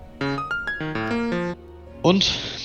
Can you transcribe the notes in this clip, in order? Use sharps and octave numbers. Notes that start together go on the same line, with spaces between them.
C#3
D#6
F6
G#6
D#3
A2
A#3
F3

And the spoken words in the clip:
Und?